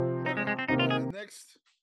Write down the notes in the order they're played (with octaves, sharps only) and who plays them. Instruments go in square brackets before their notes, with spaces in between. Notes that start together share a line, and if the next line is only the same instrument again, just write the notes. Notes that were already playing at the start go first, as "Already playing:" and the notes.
Already playing: [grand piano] C3 F3 C4
[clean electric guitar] D#4
G#3
G#3
C4
[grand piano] C3 D#3 A#3 [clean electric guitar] D#4
[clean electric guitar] F4
G#4